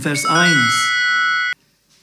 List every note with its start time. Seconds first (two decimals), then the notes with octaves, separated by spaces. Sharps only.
0.15 C#7
0.25 E6
0.35 F#6
0.46 B6
0.56 C7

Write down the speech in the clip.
Vers 1